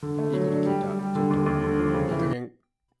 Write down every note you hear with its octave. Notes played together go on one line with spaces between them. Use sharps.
D3
A3
F#3
D4
G3
G3
G3
D3
D#2
D#2
D3
F3
C#3
E3